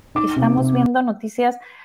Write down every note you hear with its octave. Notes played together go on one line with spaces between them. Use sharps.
D#4 D6
C3
C3